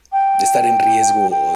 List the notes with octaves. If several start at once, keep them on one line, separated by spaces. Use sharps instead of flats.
G5
G5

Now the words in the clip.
estar en riesgo.